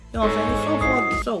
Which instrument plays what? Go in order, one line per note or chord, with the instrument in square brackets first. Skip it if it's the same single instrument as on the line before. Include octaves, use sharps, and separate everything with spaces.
[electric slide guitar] G#2 [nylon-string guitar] A4 [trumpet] C#5
[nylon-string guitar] D#4 E4 F#4 [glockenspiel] D#6 C7